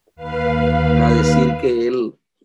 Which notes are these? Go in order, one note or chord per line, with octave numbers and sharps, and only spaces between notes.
D#2 B4 F5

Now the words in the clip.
a decir que él